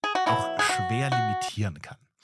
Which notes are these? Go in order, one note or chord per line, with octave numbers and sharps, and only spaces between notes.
G#4
F#4
B2 F#3 B3 E4
G#4
F#4
F#4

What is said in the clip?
auch schwer limitieren kann.